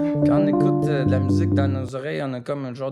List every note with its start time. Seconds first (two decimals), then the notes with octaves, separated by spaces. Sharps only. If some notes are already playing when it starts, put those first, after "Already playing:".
Already playing: D4
0.15 D3
0.22 D4
0.37 G3
0.53 F4
0.60 D3
0.83 D3 D4
1.06 G2
1.29 G2 F4
1.52 G2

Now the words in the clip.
Quand on écoute euh, de la musique dans nos oreilles, on a comme un genre